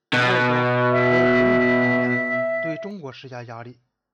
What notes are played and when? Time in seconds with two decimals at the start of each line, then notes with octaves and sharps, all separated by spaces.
0.14 B2
0.92 E5